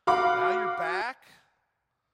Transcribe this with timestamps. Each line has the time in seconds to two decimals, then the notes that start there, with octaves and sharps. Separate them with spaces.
0.07 F#4 F5 B5 D6